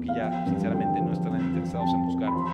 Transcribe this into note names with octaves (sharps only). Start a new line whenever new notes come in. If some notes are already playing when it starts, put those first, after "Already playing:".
Already playing: E2
F5
F3 G5
G2
D3 G5
F3
F2
F3
G5
F2 A5
F2
B5
F3 C6